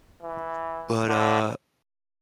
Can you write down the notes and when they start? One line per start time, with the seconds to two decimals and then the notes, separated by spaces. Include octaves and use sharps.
0.23 E3
1.08 D3